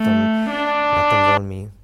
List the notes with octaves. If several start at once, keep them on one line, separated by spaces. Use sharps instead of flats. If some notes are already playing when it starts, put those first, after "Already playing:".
Already playing: A3
D4